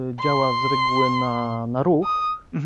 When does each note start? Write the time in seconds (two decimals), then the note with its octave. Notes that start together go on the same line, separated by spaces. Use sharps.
0.20 C6
2.04 D#6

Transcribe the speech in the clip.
działa z reguły na, na ruch, Mhm.